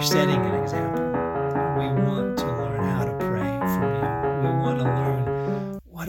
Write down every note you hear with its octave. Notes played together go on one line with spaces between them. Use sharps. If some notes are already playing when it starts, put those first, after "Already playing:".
Already playing: D3
F#3
E2
C#3
E3
B3
E2
C#3
E2
C#3
G3
B3
E2
C#3
F#2
C#3
F#3
C#4
F#2
C#3
E2
C#3
E3
B3
E2
C#3
C#3
G3